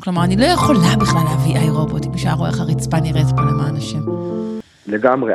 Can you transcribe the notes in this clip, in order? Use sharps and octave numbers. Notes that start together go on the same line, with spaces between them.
C2
C3
C6
A3 D6
C2
D6
C2 C6
C3
A3
C2
C2
C3
A3
C2
C2
C3
A3 D6
A2
A2
F3
A3